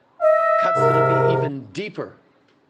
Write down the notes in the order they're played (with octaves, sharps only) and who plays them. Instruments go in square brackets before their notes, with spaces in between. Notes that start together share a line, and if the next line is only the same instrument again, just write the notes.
[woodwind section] D#5 [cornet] E5
[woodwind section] G#2 C3 A#4